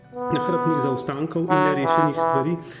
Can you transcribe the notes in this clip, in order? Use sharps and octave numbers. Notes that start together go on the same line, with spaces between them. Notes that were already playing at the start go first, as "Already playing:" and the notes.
B3
F#3
E3
E3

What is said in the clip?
nahrbnik za ostankov in nerešenih stvari,